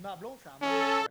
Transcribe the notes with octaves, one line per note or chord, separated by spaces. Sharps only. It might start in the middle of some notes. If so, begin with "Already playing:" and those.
C#4 A4